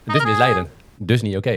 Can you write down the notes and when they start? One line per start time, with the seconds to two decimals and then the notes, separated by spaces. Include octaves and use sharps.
0.09 D#4
0.14 D#5
0.20 A#4
0.25 G#4